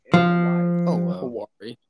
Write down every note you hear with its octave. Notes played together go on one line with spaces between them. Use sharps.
F3